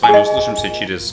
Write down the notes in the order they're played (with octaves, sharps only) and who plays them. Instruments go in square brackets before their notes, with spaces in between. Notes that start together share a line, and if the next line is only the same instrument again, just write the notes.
[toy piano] G#5
G#4
D#5